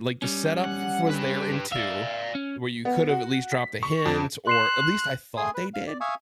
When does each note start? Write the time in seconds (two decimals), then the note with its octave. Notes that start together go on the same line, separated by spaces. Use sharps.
0.22 G3 C#4
0.64 F#5
1.10 G4 B4
1.72 D5 E5 F5
2.35 C#4
2.85 B3
3.09 F#4
3.52 B6
3.83 C#6
4.05 F2
4.47 C6 F#6 C7 E7
5.37 A3 G#4 G#5 C6 D#6
5.54 B4
5.74 F5
5.87 D5
6.01 E5 F5 G#5 C#6 D#6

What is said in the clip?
Like the setup was there in two, where you could have at least dropped a hint, or at least I thought they did.